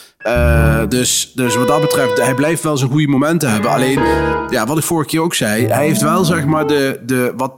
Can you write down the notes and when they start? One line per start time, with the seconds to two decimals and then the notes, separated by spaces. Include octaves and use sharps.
0.20 G#6 E7
0.36 D2
0.54 D3 F#3
1.46 B4
3.48 D3 G#4
3.97 D2 D#4 E4 G#4 A#4 B4 G#5
5.57 A2
5.73 G3
5.93 A3
6.20 F#2
6.48 C4
6.60 A4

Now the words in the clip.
Eh, dus, dus wat dat betreft, hij blijft wel zijn goede momenten hebben. Alleen, ja, wat ik vorige keer ook zei, hij heeft wel zeg maar de, de wat